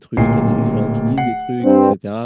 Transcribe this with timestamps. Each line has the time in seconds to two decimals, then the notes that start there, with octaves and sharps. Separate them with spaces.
0.17 D1 A#2 C7
1.18 F#5 C7
1.62 G2 C4